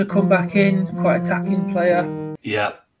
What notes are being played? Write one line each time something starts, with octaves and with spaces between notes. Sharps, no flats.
F3
E3
F3
G3
D#3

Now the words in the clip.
to come back in, quite attacking player. yeah.